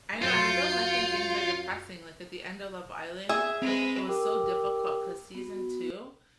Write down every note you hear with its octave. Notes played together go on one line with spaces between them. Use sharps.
F#2 F4 C6 G6 C#7
G#4 E5
G#3 C4 B4
G4 A#4 G5 D6 E6
B3 F#4